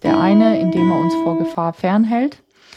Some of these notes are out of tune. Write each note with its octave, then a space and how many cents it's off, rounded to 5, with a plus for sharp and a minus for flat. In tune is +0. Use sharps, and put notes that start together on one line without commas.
E4 -25
E4 -10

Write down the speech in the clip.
Der eine, indem er uns vor Gefahr fernhält.